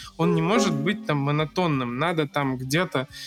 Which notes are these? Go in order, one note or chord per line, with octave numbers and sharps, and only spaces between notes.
G#4
A3 C4 G4 C#5 C#6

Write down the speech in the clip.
он не может быть там монотонным. Надо там где-то,